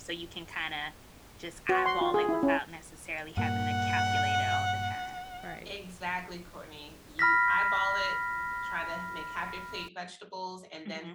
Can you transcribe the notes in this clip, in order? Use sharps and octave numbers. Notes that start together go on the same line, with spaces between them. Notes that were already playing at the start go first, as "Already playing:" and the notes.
F#4
C6
F4
G#4
E4
C#4
G2 A#2 A#3 F#5
B5 F6 A#6 B6